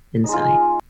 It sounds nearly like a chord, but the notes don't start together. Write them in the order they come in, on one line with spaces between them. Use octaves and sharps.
D#4 G#3 F4